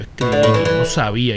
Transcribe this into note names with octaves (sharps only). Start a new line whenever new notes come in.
B2
D3
A2
E3
E3